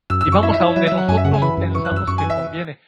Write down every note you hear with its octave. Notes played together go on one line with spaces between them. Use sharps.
F#2 E6
E6
F#2
C#6
E4 E5
E5
E4 C#5
F#3 E5
E5
F#3
F#5
F#2 G#5
E5
C#3 F#5
G#5
E3 B5
F#2
E3 C#6
F#6
F#2 E6
F#2 C#6
G#5
E3
E5